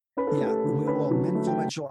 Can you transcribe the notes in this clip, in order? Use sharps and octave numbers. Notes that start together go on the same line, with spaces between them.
C#4 B4
A4
A3 G4
A4
D3
C#4 B4
F#3
A3
G5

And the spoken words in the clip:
Yeah, well, Menfluential.